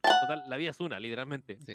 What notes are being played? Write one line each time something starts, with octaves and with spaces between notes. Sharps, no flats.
F#5 G5 A5